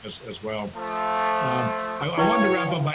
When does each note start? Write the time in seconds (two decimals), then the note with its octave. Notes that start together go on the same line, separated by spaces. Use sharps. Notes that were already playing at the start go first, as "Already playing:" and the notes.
0.75 F3 A3
2.17 E4 B4 C#5 G5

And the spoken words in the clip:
as, as well. Um, I, I, wanted to wrap up by